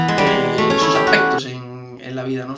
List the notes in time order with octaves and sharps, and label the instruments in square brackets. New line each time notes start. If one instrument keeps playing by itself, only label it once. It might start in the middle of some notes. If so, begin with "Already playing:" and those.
Already playing: [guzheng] E3 B3
G#3
G3
G#3
A3
C#4
E4
G4
F#4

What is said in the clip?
eh, sus aspectos en, en la vida, ¿no?